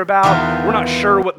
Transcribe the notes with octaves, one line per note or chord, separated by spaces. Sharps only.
E2 D#3 E3 B3 F4 A#4